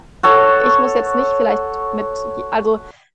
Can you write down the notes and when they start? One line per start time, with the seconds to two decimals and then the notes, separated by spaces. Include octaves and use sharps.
0.23 F#4 A4 C#5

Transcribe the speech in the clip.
Mhm. Ich muss jetzt nicht vielleicht mit, also